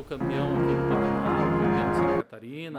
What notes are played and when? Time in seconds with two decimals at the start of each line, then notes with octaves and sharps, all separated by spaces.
0.20 C#2 C#3 F3
0.55 C#2 C#3 F3 A#3
0.90 G#2 G#3 C#4 G#4
1.26 F2 D#3 G#3 F4 G#4
1.60 G#1 G#2 G#3 F4 G#4
1.95 A#1 F3 C#4 G#4